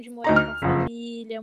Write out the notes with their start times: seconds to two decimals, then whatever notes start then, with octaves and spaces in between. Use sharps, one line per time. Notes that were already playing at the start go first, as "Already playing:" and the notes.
0.24 D2 D#4 A#5
0.36 F6
0.62 F#1 F2